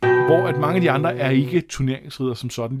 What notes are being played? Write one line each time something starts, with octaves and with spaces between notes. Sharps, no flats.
B2 G5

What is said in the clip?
hvor at mange af de andre er ikke turneringsridder som sådan.